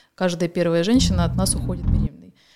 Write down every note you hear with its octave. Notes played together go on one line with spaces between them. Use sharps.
F2 F3
B1
D2
C4
E1 D2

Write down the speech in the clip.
каждая первая женщина от нас уходит беременной.